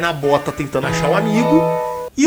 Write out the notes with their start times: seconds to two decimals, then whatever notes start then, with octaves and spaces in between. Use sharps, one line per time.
0.21 D3 D4
0.83 E3 D#4 F4 G#4 A5
1.34 A4 B4 D5 D#5 A5